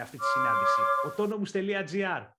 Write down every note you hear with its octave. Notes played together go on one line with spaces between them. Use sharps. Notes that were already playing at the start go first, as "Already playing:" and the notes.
C#5 C6 D6 F6